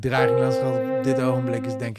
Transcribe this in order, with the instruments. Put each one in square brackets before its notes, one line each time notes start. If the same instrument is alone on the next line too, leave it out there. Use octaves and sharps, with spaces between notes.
[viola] C4 [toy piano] A#4 G5 G#5